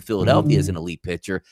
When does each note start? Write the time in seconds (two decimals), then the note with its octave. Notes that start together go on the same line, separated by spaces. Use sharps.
0.20 G#2 E3
0.32 D#3
0.43 D3
0.54 F#2